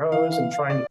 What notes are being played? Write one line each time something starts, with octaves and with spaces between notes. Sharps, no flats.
E3 F5
F5
F5
D5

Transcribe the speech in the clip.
hose and trying to